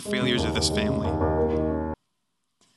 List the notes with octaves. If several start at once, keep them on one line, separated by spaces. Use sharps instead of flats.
G#3
C#3
D#2
D#2
G#3
C#3
D#2
D#2
A#3
D#3
C#4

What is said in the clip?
failures of this family.